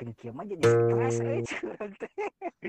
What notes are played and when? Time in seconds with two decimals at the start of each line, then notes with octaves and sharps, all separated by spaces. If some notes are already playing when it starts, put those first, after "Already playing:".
0.63 A#2